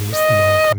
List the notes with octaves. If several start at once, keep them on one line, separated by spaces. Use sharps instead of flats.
D#5